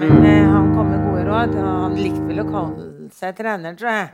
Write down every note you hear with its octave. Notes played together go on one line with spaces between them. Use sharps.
D#2 G#2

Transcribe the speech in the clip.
Men mm. han kom med gode råd. Og han likte vel å kalle seg trener, tror jeg.